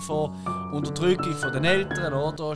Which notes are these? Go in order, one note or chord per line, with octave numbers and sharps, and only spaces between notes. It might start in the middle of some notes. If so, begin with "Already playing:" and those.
Already playing: F#2 C#6
F#2
F#2 D6
D3
D3 E6
F#6
D2
F#6
D3 G#6